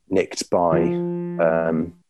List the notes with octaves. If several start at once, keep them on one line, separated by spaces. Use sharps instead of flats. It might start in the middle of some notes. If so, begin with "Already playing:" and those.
F3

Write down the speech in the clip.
nicked by um,